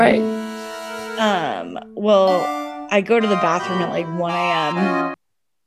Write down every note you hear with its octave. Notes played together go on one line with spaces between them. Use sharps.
A3 E4 A#4 F#5
D4 F5 F#5 A5 D6
D#5 F5 G5 C6 D#6
A#2 F#4 G4 B5 G6
E4
G#5 A#5 C6 D6 E6
C#4 F4 F#4 D#5 G#5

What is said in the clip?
Right. Um well i go to the bathroom at like 1 a.m